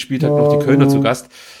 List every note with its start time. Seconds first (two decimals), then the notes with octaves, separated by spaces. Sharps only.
0.19 D#3
0.24 D3
0.63 C#3